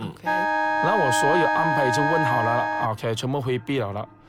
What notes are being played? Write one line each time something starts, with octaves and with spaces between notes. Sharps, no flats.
D#4 G#5